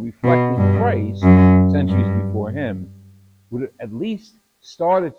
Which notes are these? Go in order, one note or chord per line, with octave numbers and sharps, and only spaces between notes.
B2
G2
F#2
G2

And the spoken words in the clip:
reflecting Christ centuries before him, would at least started